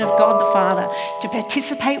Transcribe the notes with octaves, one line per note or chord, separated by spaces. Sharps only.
G#4 B4 D5 E5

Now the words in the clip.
of God the Father to participate